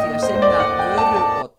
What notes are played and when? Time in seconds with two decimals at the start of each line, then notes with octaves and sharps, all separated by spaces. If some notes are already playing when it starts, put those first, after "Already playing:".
Already playing: A2 A#3 D#5 G5
0.23 C5
0.35 C5
0.42 D5
0.60 F#5
0.79 G5
0.98 A5
1.16 A5